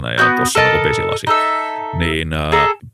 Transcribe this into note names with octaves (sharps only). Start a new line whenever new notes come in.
B3 D#4 F#4 G6
A4 A#4 D#5 A5
D#4 A4 E5
G#4 A4 A#5